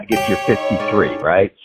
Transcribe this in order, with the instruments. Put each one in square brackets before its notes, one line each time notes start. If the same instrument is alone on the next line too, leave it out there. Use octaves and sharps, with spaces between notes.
[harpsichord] G4 G5 [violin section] C#5
[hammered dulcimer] D#4 E4 A4
[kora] G#2 C#4 D5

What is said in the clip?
to get to your 53, right?